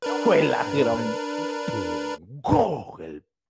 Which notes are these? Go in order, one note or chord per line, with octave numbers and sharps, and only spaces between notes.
D4 A#4 B4